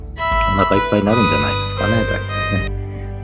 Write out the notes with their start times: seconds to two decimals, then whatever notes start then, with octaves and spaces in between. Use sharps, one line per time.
0.17 E5 B5
0.73 B4
1.09 B4 D#6
1.75 A#4 C5
2.29 D#5